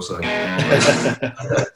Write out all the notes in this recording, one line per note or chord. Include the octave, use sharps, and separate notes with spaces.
B2 G#3
F#2
E2 A#2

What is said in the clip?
So